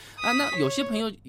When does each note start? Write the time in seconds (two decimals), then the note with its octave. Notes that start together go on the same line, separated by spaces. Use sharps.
0.20 D#6 B6
0.55 C#5